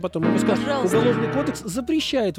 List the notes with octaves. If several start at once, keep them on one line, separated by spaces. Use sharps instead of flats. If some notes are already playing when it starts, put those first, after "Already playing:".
A#2 G#3 A#3 C#4 D#4
B2 D#3 D4 A4